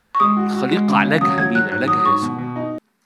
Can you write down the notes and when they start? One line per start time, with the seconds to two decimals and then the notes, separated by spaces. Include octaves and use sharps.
0.15 C#6
0.20 G#3 D#6
0.37 F#4
0.53 F#4
0.71 G#3
0.88 C#3
1.04 C#3
1.21 F#3 D#6
1.38 F#3 G#6
1.55 F#3 F#6
1.71 G#2 F#6
1.88 F#3 D#6
2.00 D#6
2.05 G#2 C#6
2.22 B2
2.38 B2
2.56 D#4